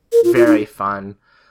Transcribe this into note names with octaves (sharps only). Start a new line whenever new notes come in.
A#4
F4
F4
D#4